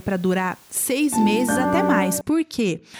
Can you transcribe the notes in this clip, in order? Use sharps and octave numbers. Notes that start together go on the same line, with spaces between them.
G1 A5
F#2 D4 D5 F5 G6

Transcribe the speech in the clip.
para durar seis meses até mais. Por quê?